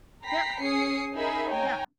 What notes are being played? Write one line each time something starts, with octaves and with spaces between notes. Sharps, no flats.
G5 A#5 B5 B6 C7
C#4 G#4 D#6 C7 C#7
D#4 G#4 A#4 E5 B5
C#5 G5 G#5 A#5